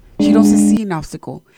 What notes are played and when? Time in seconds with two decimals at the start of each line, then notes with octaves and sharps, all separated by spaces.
0.20 G#3 D4
0.45 G#3